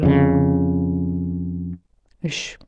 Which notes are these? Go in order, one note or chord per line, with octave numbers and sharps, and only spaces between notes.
F2 C#3